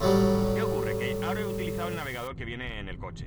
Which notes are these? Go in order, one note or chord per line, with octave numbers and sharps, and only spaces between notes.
A2 F#3 G3